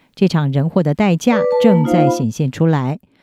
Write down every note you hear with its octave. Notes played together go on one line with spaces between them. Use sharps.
B4 D5 D6
B4 A5
A#3
D#4 F4 C5 F5
B5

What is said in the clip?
这场人祸的代价正在显现出来，